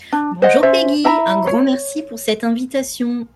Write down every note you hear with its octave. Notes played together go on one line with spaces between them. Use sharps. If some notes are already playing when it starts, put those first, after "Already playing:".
D4
C5 D#5 F#5
C#4 C5 E5
E4 E5 A#5 B5
C#5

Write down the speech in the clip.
Bonjour Peggy, un grand merci pour cette invitation.